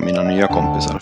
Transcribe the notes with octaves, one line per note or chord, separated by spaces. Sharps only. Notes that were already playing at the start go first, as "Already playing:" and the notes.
D5
D#5
F#5
G5
D2 D3 A5